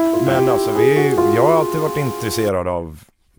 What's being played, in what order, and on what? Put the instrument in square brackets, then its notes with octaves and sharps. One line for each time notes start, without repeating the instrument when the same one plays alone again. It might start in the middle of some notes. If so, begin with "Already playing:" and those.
Already playing: [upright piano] E4
F4
G4
G#4
F#4
F4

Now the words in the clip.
Men alltså vi, jag har alltid varit intresserad av